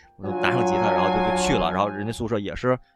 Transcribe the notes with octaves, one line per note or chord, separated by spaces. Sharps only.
F#3 D4 F4 G#5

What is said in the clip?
我就拿上吉他，然后就就去了。然后人家宿舍也是